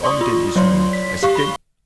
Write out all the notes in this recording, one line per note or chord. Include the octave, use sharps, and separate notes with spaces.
D5 C6 C#6 D#6
F4
F#3 C#5 D5 C6
B6
G4 F5 C#6
B5 G7